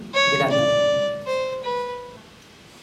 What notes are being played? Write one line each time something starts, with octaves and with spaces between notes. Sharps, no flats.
C#5
D5
C5
B4